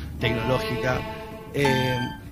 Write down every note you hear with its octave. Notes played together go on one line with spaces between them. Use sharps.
A3 E4 F4 G#4
A2 A5 G6 D7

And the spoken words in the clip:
tecnológica, eh,